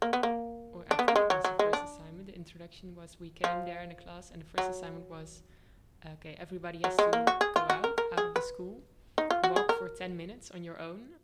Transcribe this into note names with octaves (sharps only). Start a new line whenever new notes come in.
A#3
B3
A#3
D4
B3
A#3
G#3
F#3
F#3
G#3
D4
F3
F#3
F#3
G#3
A#3
F#4
G#4
F4
F#4
A#4
A#4
G#4
B4
D#4
F4
F#4
G#4
A#4